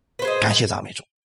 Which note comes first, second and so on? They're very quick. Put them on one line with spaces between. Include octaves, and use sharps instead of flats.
B4 C5 G#4 D#5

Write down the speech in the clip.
感谢赞美主。